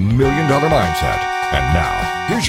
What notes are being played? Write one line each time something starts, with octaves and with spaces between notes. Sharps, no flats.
F#4 F#5 G5 A#5 D6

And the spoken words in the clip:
Million Dollar Mindset. And now, here's